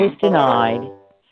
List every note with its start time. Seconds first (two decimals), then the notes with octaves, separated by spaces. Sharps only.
0.23 E3
0.31 C#3
0.38 A3
0.46 C4
0.54 G2